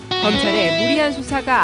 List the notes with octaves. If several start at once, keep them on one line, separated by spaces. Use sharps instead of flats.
F#4
F#3
C#4
E4
E4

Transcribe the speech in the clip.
검찰의 무리한 수사가